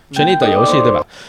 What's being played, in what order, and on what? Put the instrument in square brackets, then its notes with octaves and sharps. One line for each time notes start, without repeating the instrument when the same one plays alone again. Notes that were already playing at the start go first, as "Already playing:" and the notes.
[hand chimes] A#3 G5 G6
G5 G6
D#4 A4 D#5 D#6
D5 D6
A#3 C5 C6